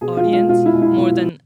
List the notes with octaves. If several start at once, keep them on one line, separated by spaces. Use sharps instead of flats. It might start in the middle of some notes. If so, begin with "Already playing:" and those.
B2 G#4
F4
G#3
F4
B2 F4
E4
G#3
E4
B2 F4